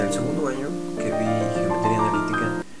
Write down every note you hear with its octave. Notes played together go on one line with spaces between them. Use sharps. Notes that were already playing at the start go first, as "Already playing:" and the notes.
Already playing: G3 D4 D5 F5
D#3
D4
F3
A3 D5
D#5 G5
A2 D5 F5
C5
F3 D5
A5 C6
A3 A5 C6
A#5 D6
D#4 D6 F6
D#6 G6
F3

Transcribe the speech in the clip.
el segundo año que vi geometría analítica,